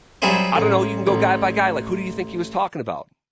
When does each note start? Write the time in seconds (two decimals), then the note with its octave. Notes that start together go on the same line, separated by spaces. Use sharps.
0.22 F#3 G3 C4 E4 G#4 C5
0.55 A1
1.07 A1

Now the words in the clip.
I don't know. You can go guy by guy. Like who do you think he was talking about?